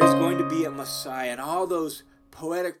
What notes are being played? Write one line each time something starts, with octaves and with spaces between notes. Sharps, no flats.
C#3 C5 D#5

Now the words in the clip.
is going to be a Messiah, and all those poetic